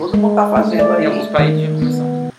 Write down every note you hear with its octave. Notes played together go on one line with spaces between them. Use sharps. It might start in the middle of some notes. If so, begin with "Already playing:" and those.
G#3
A3
D5
D#3
B3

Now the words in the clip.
Todo mundo está fazendo aí. Em alguns países já começamos, né?